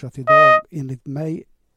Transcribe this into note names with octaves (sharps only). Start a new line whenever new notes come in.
D#5